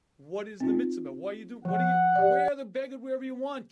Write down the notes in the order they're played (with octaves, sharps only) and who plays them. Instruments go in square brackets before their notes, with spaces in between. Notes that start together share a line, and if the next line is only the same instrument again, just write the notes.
[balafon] C4 D#4 F4
[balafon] F3 [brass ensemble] F#5
[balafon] G4 D5